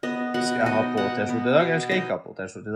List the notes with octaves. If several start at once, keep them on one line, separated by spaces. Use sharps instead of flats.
B3 D#5
B2 F#5
D#4 D#5
B2 F#5
B3
B2
D#4 D#5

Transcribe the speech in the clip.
Skal jeg ha på T-skjorte i dag, eller skal jeg ikke ha på T-skjorte i